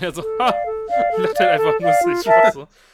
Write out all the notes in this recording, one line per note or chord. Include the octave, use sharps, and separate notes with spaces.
A4
D5 F5
A4
D5 F5
A4
D5 F5
A4
D5 F5
F4
A#4 E5 A5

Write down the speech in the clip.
Er so, ha, lacht halt einfach nur so, ich Schrott so.